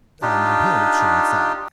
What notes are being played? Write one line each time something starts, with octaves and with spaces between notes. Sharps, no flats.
D4 D#4 F4 G4